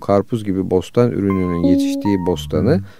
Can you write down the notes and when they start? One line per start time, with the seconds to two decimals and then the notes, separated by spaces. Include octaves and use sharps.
1.30 C6
1.64 C#4
2.05 A#5
2.35 D2
2.55 G2